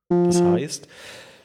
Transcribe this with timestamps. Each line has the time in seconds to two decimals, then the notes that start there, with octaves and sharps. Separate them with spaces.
0.10 F3
0.34 F3